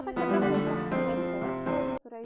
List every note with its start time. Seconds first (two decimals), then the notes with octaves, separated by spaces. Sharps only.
0.16 F3 B3
0.29 G3
0.42 D3 G3
0.54 A3
0.67 F2
0.92 F2 C4
1.17 F3
1.41 C3
1.66 E2 C4